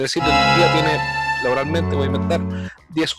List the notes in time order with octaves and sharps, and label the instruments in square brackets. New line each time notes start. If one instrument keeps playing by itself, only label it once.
[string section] C#2 C4 F5 G#5 B5 E6
A5
F#2 A3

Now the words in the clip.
decir, el día tiene laboralmente, voy a inventar 10